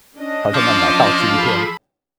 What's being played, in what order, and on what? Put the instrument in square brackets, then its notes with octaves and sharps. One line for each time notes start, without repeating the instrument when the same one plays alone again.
[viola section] C#4 D4 D#5
[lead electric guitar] F3 [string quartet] A5 D6
[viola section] G#4 A4 B5